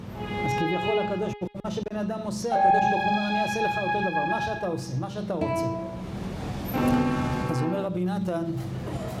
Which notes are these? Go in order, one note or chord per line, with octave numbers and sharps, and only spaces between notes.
G#4
D5 G5 G#5
E4
B2 D3 C4